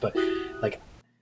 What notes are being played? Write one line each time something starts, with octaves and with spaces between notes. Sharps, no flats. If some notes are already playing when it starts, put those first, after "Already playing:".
E4 F#4 G4 D#6 F#6